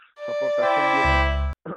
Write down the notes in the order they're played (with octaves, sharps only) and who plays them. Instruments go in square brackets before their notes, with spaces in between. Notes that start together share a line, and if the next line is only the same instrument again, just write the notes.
[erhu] D5
[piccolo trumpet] E4 [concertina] C5 G5 D6
[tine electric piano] C#2